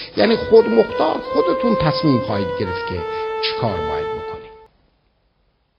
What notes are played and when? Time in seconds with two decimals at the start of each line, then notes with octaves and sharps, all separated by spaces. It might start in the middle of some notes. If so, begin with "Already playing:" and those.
0.24 B4
0.58 A#4
0.92 B4
1.28 C5
1.62 C5
1.96 C5
2.31 B4
2.65 A#4
2.99 A4
3.68 A4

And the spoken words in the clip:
یعنی خود مختار خودتون تصمیم خواهید گرفت که چیکار باید بکنید.